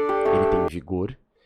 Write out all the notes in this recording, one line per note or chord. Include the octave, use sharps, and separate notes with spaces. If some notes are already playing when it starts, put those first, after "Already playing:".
Already playing: D4 A4 D5
G4
A3 D4 G4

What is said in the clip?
Ele tem vigor.